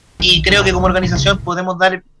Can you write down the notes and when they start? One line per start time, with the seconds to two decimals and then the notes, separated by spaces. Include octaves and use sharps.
0.20 D#3
0.35 A#1
0.50 A#1
0.72 D#1
0.84 F#3
1.03 A#2
1.15 C#3
1.27 A2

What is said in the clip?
y creo que como organización podemos dar